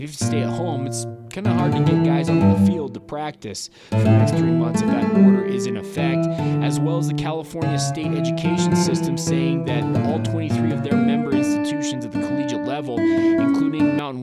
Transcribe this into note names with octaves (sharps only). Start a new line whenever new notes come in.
A#2
A#2
D3
D3
E3
E3
G2
A2
A2
D3
E3
A3
C#4
A3
G3
E3
D3
C#3
E3
F3
F3
F3
E3
E3
D3
D3
A#2
A2
A#2
C#3
A#3
D4
D4
E4
E4
C#4
D4